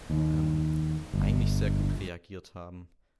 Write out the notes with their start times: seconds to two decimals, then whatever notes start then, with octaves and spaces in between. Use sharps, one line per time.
0.10 D#2
1.14 G1